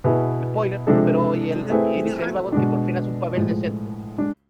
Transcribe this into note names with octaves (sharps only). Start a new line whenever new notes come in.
B2 B3 E4 G#4
C3 F3 G#3 D4 A4
A3 C4 E4 G#4 B4
B2 G#3 D4
A2 F3 G#3
G#3 D4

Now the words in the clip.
Spoiler, pero y el Idris Elba, que por fin hace un papel decente.